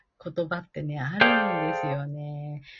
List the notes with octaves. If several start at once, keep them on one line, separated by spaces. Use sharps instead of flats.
G#4 A4 C5 D5 F5 G5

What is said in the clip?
言葉ってね、あるんですよね。